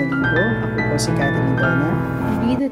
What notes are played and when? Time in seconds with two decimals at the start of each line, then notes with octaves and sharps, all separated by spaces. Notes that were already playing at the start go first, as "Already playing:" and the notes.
Already playing: E3 B6
0.12 F6
0.21 B1 G6
0.36 A6
0.50 A2
0.78 B1 B6
1.07 E3
1.21 A6
1.35 B1
1.57 G6
1.63 E3 F6
1.92 F1
2.20 F2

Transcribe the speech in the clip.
na linggo, ako po si Catherine Donna ng Radio